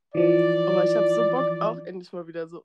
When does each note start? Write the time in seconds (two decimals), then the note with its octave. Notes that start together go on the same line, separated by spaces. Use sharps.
0.15 E3 F3 D5